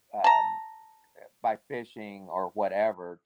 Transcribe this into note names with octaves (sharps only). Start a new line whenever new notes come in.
A5 A#5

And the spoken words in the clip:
um, by fishing or whatever